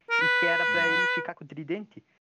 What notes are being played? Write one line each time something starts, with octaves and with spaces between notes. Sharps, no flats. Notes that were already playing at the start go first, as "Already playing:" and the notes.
A#4
B4